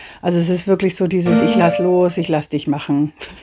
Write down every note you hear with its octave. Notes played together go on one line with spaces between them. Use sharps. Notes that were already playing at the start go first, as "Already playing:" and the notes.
A3 A#3 D4
D5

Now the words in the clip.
Also es ist wirklich so dieses, ich lass los, ich lass dich machen.